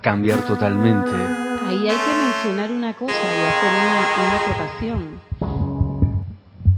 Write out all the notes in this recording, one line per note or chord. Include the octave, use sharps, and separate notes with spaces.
B3
G#4
A3 C#4 C6
F2 D#3 G#3
C#2 F#2 C#3 G#3